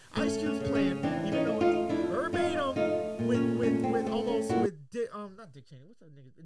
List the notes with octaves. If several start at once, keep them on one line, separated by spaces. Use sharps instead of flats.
A3 C#4
C#4
C#3
C#4
E3 C4 D4
C#4 D#4
A3
D#4 F4
F2 D4 E4
F2 D#4 F4
A3 D#4 F4
A#2
C#4
A3 C#4
C4
A3 C4
C#4
A#2 E4 F#4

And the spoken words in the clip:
Ice Cube's plan, even though it's verbatim with with with almost with Di- um not Dick Cheney, what's that nigga?